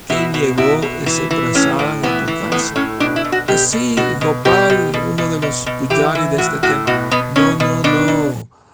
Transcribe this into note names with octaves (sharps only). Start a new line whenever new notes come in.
B2 E4
B2
B2 E4
B2
E3
E3
A2 C#4
A2
E3 B3
E3
A2 B3
A2 C#4
B2 D4
E4
B2
F#4
B2 G4
B2
B2 F#4
B2
B2 G4
B2
B2
B2
B2
B2
E3 G4
E3
A2 F#4
A2 F#4
B2 F#4
B2 B3
B2 C#4
B2
B2 D4
B2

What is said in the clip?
quién llevó ese prasadam a tu casa? Pues sí, Gopal, uno de los Pujari de este templo. No, no, no.